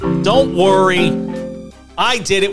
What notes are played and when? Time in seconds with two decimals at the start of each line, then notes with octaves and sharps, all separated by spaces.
0.01 D3 F3 C4 E4 G4
0.33 C4 E4 A4
0.65 D3 G3 D4 F4 B4
0.96 F3 A3 C4 G4 C5
1.28 B3 F4 C5